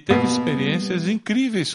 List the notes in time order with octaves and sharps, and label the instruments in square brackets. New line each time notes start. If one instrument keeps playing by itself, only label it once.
[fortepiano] B2 [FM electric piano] A#3
[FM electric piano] G3